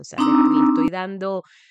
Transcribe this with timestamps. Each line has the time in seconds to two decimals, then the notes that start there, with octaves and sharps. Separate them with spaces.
0.18 C4 D4 D#4 A#5 D6 E6